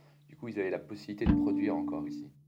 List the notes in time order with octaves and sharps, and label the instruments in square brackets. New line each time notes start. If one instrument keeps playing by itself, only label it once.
[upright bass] A#3 D4